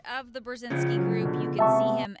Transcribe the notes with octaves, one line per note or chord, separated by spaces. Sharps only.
C#3 F3
F#3 C#4
B2 D3
C3 G#3 B3 E5 A5 C#6